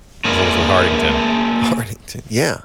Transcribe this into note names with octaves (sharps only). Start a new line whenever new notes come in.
A3 A#3 G#4 A#4 B4 D5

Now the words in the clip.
with, with Hardington? Hardington, yeah.